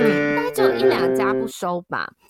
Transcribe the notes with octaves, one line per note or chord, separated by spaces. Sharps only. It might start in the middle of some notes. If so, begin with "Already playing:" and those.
Already playing: D3
C3
A#2
C3
A#2
C3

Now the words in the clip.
嗯，大概只有一两家不收吧。